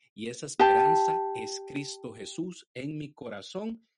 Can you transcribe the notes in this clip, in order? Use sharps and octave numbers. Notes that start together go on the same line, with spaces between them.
G4 A5